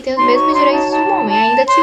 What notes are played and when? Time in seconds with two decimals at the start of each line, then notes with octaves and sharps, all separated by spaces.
0.17 D#4 F#4 C#5 C6
0.36 C#6
0.55 C6
0.73 A5
0.92 A5
1.29 A5
1.66 C#5 C6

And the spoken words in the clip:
tem os mesmos direitos de um homem, ainda que